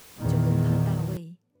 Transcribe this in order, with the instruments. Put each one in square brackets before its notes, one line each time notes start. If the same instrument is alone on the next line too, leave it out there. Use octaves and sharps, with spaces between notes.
[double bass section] E2 A#2 D#3